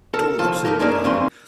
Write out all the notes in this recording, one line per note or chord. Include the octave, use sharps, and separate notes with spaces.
A4 A#4 A5
D#2 F3 F4 A4 A5
D#4 G4 A4 A#4
G#3 A#3 C#4 D4 G#4 A#4
G2 D#3 A3 C4 G#5 C6